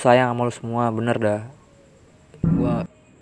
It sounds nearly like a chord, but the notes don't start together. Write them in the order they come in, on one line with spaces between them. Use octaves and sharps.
E3 G3 C#4 A3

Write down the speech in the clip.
sayang sama lo semua bener dah. Gue